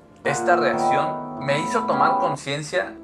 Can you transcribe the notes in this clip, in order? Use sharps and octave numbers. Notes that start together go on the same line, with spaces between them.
A#2 F4 F#5
C#5 E5
D#3 B3 G5
A2 E4
B3 C#4 G4 G#4